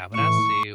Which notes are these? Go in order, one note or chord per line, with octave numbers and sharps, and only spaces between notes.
A2 E3 C#6